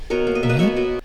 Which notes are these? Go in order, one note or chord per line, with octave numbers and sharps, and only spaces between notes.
B2 A#4 C#5
A#3
D#5
A#3 E5
B4 D#5
B2 C#5 E5
B2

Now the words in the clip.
Né?